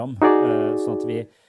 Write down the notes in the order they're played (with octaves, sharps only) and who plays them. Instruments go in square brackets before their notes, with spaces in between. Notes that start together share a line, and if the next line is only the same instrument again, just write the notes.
[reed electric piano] D#4 F#4 G#4 D5